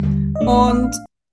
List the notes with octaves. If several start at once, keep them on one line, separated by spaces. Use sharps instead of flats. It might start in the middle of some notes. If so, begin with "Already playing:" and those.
Already playing: D#2 D3 G3
D#5
A1 A2 A3 D4 D5
F5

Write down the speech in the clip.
Und